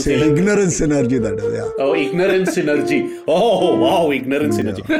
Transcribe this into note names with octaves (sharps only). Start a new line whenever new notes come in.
A4
A#4
A4
A#4
A4
G4
F4
E4
F4